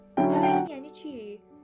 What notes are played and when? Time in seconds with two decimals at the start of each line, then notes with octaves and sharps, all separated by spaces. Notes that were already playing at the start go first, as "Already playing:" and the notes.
0.17 D3 F#3 C#4 E4 G5
0.35 A5
0.43 G5
0.51 F#5